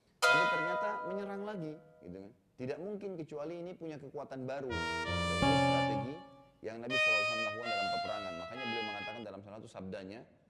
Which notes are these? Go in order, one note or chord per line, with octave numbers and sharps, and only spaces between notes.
B4 D#5 F5
E2 A#4
F2 D5
C3 C#4
D#5
F5
E5
G#4